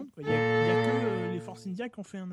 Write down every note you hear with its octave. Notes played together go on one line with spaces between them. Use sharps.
A#2 A4